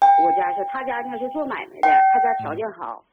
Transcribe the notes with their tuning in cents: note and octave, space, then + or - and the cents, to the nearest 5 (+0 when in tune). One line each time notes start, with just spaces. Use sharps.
G5 +30
G5 -35